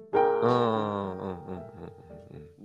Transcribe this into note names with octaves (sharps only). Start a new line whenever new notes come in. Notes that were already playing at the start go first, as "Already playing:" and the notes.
G#4 A#4 G5